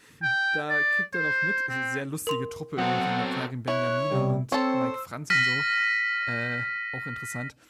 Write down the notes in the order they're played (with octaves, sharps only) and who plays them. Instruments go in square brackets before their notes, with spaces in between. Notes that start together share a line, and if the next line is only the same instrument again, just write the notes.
[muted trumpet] G5
D5
C5
C4
[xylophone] A#4 C6 F7
[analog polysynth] F#3 C4 [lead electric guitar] B3 A4 [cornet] F#5
[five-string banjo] E4 [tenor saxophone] C#5 [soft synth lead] F#6
[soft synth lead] C3 [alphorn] G3
[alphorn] C4 [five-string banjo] A4 C#5 [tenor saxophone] C5 [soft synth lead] E6
[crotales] F6 A#6 B6 D#7